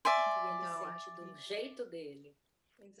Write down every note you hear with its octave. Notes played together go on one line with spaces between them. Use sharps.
D5 E5 G#5 C6